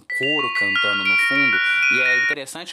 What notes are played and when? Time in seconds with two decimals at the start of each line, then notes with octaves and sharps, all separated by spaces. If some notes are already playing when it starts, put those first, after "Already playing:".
0.10 B6
0.23 F7
0.39 C#6
0.55 B6
0.76 F6
0.93 F6
1.05 D7
1.19 A#6
1.35 D7
1.53 F#6
1.83 D#7
2.06 A#6